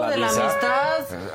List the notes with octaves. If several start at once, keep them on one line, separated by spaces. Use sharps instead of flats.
C#5